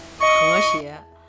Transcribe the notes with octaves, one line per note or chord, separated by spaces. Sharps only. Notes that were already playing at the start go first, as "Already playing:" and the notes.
D#5 C#6